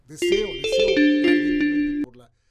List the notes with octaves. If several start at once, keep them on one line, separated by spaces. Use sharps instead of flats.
F4
G4
A4
C5
A4
G4
D4
F4
D4
D4